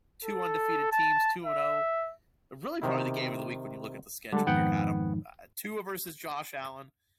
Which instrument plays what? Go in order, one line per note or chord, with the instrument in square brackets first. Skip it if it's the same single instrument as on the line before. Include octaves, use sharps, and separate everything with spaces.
[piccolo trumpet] A4
A5
E5
[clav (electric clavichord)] C3 D#3 E4
[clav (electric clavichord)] D3 [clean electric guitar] G3 G#3 A4
[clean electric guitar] F2 G#2 D#3 [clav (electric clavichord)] B3 F#5 G5